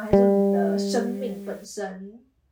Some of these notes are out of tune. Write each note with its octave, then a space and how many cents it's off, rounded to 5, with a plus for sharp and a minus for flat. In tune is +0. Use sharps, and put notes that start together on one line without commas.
G3 +20